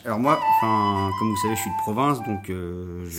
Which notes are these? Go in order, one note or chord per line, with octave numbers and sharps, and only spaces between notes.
B5
A5
B5
B5
C6
B5
G5
A5
G5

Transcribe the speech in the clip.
Alors moi, enfin, comme vous savez, je suis de province, donc euh, je.